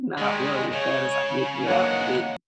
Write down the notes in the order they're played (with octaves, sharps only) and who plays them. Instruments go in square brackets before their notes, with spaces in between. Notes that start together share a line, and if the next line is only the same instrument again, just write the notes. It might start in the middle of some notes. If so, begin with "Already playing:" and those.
[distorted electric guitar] D#3 G3 [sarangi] G#3
[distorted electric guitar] C#3 [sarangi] C#5
[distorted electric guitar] E3 G#3 [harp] A#3 D4 C#5 [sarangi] F#5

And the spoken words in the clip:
not really as bad as I'm making it out to be.